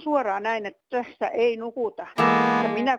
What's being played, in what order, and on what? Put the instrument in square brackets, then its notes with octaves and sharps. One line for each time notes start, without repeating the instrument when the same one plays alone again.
[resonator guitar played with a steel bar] E3 A4 A#4 [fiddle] G#3 [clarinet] A#3 [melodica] B3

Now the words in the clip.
suoraan näin, että tässä ei nukuta. Ja minä